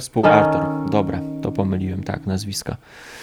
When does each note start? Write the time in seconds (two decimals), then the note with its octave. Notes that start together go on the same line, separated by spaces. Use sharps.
0.23 D#3 C#4 D#4 A4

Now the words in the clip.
współautor. Dobra, to pomyliłem, tak, nazwiska.